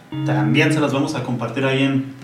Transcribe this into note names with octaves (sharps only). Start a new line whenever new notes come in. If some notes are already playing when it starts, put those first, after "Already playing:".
C#3 D#4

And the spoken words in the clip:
También se las vamos a compartir ahí en,